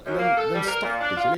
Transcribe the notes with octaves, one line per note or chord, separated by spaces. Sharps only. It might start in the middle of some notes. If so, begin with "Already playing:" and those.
F#2
A#3
A4
G3
A#4
A#2
D4
F4